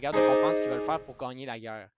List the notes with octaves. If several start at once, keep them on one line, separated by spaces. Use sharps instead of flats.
D#4 G#4 C5 D5 D#5